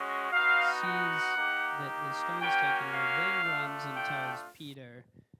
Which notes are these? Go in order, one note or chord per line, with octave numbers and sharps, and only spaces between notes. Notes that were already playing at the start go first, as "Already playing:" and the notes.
Already playing: G#3 C#4 F#4
B3 D#4 F#4 F5
F#5
A#3 D#4 G4
A#3 C#4 F#4 G5
F5
A3 D4 F4
G5